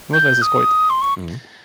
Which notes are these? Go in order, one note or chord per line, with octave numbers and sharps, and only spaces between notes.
G6
D#6
C6
C#6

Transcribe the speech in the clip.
Det måste vara så skojigt. Mm.